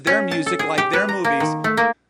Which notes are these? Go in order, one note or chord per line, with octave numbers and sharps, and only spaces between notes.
C#4
A5
A4
G#4
G4
B4
A#5
A#3
D#3
A3
A#3